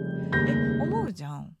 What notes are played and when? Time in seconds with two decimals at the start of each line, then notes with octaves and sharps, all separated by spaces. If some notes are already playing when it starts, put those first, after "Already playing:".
Already playing: F1 F2 C#3 G3 G6
0.32 F1 D#2 C#3 G3 A#3 G6 A#6